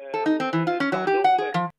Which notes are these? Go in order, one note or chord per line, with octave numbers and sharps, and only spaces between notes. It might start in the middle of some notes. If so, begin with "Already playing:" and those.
A4
D#4
C4
E3
F4
C#4
F#3
G4
F#5
G#4
F3